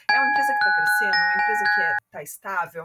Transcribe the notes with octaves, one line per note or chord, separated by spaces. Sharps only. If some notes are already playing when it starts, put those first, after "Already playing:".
G#5 G#6
G#5
F#6
F#6
G#5 A#6
G#5
F#6 G#6